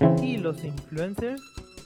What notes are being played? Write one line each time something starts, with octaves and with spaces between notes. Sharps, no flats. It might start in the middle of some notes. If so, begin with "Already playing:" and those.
C#3 E3 C4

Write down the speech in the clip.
Y los influencers